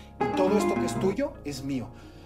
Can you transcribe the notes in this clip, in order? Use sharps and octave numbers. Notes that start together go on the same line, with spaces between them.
G#4
D4
G3
F4
A#2
C2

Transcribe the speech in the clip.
y todo esto que es tuyo es mío.